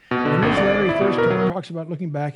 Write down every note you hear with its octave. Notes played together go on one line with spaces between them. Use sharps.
B2
D3
G#1
D5
E4
B2
A#4
F#3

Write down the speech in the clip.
And in his letter, he first talk, talks about looking back.